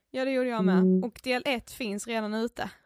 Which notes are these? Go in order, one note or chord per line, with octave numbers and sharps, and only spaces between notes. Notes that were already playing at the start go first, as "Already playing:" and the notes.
F#3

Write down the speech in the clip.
ja, det gjorde jag med. Och del ett finns redan ute.